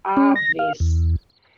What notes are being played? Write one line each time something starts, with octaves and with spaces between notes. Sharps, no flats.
C#4
A#6
F5
E2